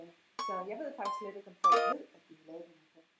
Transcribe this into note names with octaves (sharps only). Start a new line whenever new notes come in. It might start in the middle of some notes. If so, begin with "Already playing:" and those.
C#6
C6
D6
F4 A#4 D#5 D#6